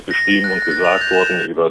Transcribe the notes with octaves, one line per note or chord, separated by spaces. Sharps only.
A#6
A6
F#6
A6
F7
G6
E7